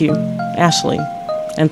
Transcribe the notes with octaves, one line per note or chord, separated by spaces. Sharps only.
C3 F3 A3 D#5
F5
G5
F5
D#5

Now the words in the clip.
you, Ashley. And